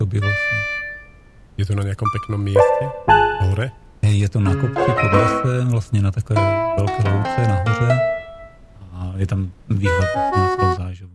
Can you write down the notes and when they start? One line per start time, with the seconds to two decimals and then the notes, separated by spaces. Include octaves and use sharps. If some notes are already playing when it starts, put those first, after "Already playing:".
0.22 D5
2.05 D6
2.56 B4 C5 D5 A5
3.07 G#1 F4 G#4 G#5 A5 F#6
4.46 C#3
4.76 F4 G#4 C5 C#5 F#5
4.96 D#5 C6 E6 A#6 D7 D#7
5.12 A2 C4 B4 D#5 C#6 E6
6.36 E4
6.87 F#4
7.05 F2
7.25 C4
7.66 A#3
7.90 E5
9.85 B4
10.01 D#5
10.15 C#4
10.32 F#4
10.58 F#4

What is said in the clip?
vlastně. Je to na nějakom peknom místě? Hore? Je to na kopci pod lesem, vlastně na takové velké louce nahoře a je tam výhled vlastně na celou zážovu.